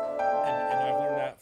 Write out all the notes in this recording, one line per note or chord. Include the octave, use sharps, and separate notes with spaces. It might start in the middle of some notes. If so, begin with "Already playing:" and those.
Already playing: D4 A4 C5 E5 F5
G5
A4 C5 F5
A5
D4 G5
A4 C5 F5